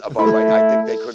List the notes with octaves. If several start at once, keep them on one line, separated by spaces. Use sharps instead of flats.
A3 E4